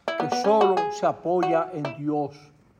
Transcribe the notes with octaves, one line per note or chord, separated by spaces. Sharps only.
E4
B3
B3
C#4
F#4
G#4
F#4
E4